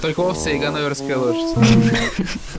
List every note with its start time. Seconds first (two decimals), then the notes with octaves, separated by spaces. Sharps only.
0.18 D#2
0.97 C#3
1.26 E4
1.56 B2 A3 A#3